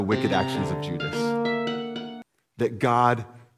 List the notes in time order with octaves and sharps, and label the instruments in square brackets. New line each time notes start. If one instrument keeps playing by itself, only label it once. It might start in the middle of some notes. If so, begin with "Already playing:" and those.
[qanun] C3
A#5
D3
F5
A#3
E5
F#5
F#5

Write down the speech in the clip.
wicked actions of Judas that God,